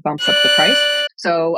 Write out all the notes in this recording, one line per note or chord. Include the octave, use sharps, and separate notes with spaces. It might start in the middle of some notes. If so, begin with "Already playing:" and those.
D5 F#6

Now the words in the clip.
bumps up the price. So